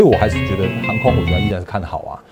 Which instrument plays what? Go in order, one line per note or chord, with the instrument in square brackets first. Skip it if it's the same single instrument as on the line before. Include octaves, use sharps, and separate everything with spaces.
[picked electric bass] E1 [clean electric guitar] C5 C#5 D#5
[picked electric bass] C3 [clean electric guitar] G#4 C#5
[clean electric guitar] B1 A#2 E4
C5
[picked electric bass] E2 C3 [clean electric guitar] A3
[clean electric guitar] F#5